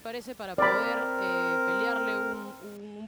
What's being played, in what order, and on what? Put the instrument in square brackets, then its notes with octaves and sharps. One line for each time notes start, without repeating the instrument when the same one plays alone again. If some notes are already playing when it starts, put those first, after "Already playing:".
[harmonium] C4 A#4 [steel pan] D5 B5